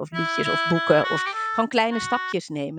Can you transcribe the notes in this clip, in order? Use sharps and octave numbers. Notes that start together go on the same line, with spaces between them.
E4
E4
E4
F#4
G4
A4
F#4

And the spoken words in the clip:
of liedjes of boeken of gewoon kleine stapjes nemen.